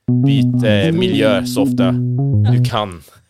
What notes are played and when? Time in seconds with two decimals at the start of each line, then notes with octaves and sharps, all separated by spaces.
0.08 B2
0.23 C#3
0.38 B2
0.54 B2
0.69 G#2
0.83 E3
0.98 F#3
1.12 C#3
1.28 B2
1.58 C#3
1.67 B2
1.78 B2
2.18 C#3
2.33 G#2
2.48 B2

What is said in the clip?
byt eh, miljö så ofta du kan.